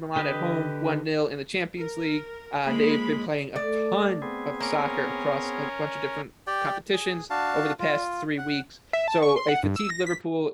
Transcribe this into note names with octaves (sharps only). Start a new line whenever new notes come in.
D3 G4 B4 D#5
A#4
F3 G#3 A#3 B5
A3 D5
B3 C4 G#4
A#3 C#4 A#4
G4 D5 G5
G#4
D4 F#4 F5 A5
F4
F#5
E5
A5
C#6
C6
F#5
G2
E6
A#6
B6